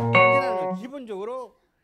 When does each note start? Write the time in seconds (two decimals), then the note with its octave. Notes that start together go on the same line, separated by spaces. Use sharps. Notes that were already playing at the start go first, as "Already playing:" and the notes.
Already playing: A#2
0.15 F#3 C#5